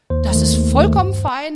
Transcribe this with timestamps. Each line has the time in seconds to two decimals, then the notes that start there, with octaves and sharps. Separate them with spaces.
0.10 D#2 C5
0.31 D#3 A3
0.53 D#2
0.74 D#3 A3
0.95 G2